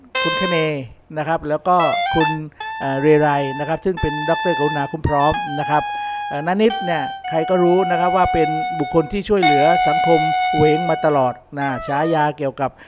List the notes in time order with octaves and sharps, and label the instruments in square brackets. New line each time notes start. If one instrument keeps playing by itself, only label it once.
[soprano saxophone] C5
E5
F5
G5
A5
A5
A5
A#5
A5
G#5
G5
G#5
G5
F#5
F#5
F5
D#5
E5
D5
D#5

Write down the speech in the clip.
คุณคเนนะครับ แล้วก็คุณเรไรนะครับ ซึ่งเป็นดรกรุณาคุ้มพร้อมนะครับนานิดเนี่ยใครก็รู้นะครับว่าเป็นบุคคลที่ช่วยเหลือสังคมเหวงมาตลอดนะฉายาเกี่ยวกับ